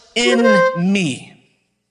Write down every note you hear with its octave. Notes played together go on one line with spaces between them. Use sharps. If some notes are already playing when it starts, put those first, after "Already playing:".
F#4
C5
A#4
C5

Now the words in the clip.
in me.